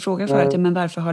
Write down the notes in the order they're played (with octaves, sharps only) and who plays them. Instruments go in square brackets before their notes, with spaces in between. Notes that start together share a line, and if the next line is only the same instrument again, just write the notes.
[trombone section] C#3